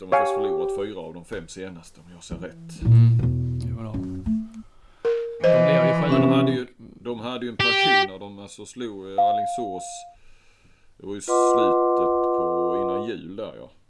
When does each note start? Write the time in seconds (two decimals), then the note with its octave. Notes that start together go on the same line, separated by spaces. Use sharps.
0.12 G4 C#5 F5 G#5
2.31 E3
2.81 A#2 E4
3.19 E2 B2
3.94 F#2
4.26 A3
5.05 A#4
5.44 E3 F3 C5 D#5
6.09 C3 C#4 E5
7.60 G4
9.18 F5
11.28 F4 B4 D#5 F#5 C6 D6